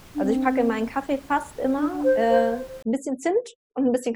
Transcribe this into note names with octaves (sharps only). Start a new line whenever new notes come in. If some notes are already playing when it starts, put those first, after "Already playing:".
D4
C4
D4
C5
C5